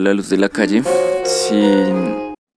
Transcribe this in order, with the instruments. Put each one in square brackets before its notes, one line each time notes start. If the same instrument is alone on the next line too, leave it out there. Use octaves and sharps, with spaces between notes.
[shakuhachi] D4
[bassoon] F3 [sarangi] F#4 [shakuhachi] C#5
[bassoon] F3 [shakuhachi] A#4
[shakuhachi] B4 [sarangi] A#5
[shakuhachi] D#4 [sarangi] G#4